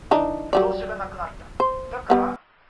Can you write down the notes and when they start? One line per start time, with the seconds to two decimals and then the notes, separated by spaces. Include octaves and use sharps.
0.11 E3 D4 D#4
0.53 F#3 G3 D5
1.60 C5
2.10 G3 A3 B3